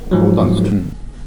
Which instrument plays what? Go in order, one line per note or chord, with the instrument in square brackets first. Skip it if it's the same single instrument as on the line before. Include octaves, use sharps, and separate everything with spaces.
[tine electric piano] G#2 F3 F#3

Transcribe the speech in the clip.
うたんですよ。